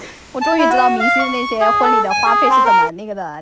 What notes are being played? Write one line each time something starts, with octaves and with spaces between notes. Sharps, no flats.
A5
E4
F#4
F5
C#6
G#4
A4
G#5
G#4
C4
A#4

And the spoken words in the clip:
我终于知道明星的那些婚礼的花费是怎么那个的。